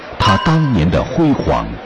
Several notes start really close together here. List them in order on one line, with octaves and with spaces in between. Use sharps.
B5 C6 G6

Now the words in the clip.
它当年的辉煌